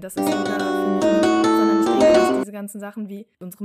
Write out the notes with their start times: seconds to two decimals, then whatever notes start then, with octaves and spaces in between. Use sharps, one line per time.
0.17 G2 G4
0.27 D#4
0.32 F#4
0.45 F#4
0.59 F#4
1.01 A2 D#4
1.23 F#4
1.44 A4
1.86 A#2 G4
1.96 C3 D#4
2.07 A#2
2.14 F#4
2.28 C3